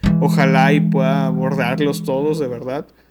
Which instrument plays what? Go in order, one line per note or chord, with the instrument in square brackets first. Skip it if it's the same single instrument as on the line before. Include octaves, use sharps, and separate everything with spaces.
[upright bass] E3 G#3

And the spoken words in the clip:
Ojalá y pueda abordarlos todos de verdad,